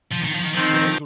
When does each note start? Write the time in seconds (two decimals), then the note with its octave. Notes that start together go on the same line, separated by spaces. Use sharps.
0.12 F3
0.23 D#3
0.33 F3
0.44 D#3
0.55 D#3 F3 C4 D#4